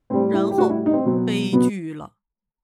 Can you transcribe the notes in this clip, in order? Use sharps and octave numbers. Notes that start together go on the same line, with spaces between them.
A2 G3 C4
E4
G4
A2 G3 F#4
E4
D#4
C4
B2 F#3
B2 F#3 B3